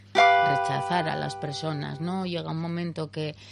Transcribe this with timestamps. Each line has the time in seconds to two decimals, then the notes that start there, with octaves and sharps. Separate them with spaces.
0.15 G4 B4 F5 D6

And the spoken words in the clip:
rechazar a las personas, ¿no? Llega un momento que